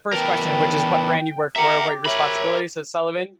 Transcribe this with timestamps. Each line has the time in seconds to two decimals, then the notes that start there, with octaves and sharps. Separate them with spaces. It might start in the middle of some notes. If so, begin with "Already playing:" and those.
0.13 E2 A#4 B4 G5 A5 B5
1.56 G4 A#4 E5 F#5 A#5
2.05 A#4 C#5 E5 B5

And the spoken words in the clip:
first question, which is what brand you work for, what your responsibilities. So Sullivan,